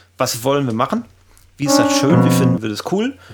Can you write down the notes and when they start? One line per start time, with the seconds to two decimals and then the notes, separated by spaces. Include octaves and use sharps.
1.67 C#4 D4
2.10 F2 B2